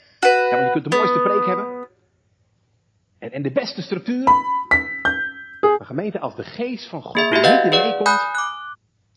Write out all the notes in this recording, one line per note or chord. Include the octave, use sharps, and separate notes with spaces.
F#4 B4
B3
B5
B6
G6
G#4
A#3 G#4 E5
E4 F#4 G4 E5
B4 D#5 F5 F#5 G6 A6
G#4 B4 D5 F#5
G#5 B5 D#6 F#6 G6
D6 F#6